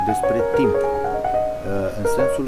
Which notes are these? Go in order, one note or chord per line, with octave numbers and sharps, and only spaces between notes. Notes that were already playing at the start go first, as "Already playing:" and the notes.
Already playing: G#5
F#5
C#5
A#4
A#4
G#4
C#5
G#5
G#5
F#5
D#5
F#5
D#5
A#4
C#5